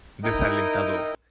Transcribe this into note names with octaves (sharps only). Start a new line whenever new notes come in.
D#4 E4 A#4 D#5 G5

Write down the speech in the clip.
desalentador,